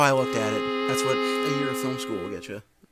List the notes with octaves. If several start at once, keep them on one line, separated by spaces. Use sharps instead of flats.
C4 G#4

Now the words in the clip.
I looked at it. That's what a year of film school will get you.